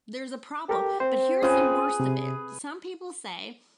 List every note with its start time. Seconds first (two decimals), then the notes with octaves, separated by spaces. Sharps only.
0.69 G4 A4 A#4
1.00 C4 C5
1.43 C#4 F4 G#4 B4 C5
2.00 C3